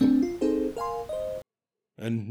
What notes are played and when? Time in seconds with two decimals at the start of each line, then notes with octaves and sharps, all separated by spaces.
0.01 A3 C4 D4
0.23 F4
0.41 C4 D#4 G#4 A4 C5
0.77 A#4 F5 G#5 C6
1.09 C5 D#5